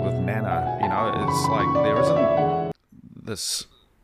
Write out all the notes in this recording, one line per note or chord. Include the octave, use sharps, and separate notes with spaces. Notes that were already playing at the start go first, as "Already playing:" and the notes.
Already playing: B1 B2 G#3 E5
F#5
G#5
A5
C#6
F#1 E2 C#3
C#6
B5
B5
C#6
D5
C#5
D5
E5
E2 D3 G#3 F#5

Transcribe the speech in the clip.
with Nana. You know, it's like there isn't this